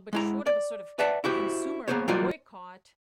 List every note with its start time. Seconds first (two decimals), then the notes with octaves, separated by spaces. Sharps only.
0.13 G#3 E4 A#5
0.46 D5
0.99 B4 D5 E5 F#5 A5
1.24 E4 F#4 G4 C5
1.88 A#3 B3 G#4 C5 C#5
2.08 F#3 G3 A#3 D#4 F4 F#4